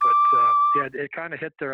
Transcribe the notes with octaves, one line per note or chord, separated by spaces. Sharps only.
D6